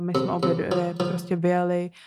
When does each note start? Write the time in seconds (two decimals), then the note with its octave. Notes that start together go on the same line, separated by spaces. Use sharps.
0.15 C3
0.43 C3
0.72 F3
1.00 F3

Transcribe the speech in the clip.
my jsme obě dvě prostě vyjeli